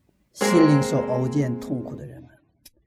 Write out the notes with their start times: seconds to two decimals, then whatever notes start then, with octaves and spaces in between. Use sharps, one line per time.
0.41 G#3 A#3 C4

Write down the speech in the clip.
心灵受熬煎痛苦的人们。